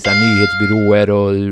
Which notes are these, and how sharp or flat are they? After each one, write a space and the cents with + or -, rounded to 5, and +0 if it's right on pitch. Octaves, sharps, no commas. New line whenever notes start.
F5 +5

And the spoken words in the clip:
så här, nyhetsbyråer och